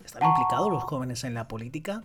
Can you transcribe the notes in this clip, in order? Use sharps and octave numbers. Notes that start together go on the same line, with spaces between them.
F#5 A5 A#5 C#6